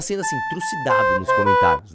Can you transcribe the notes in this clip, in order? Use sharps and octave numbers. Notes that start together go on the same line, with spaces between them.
A5
A5
C5
C5
B4